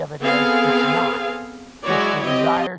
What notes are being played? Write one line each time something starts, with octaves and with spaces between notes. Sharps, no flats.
B3 C4 G#4 A4 F5
F#3 G#3 E4 F#4 C#5 D5
C4 G4 D#5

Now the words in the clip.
of it is, it's not. It's the desire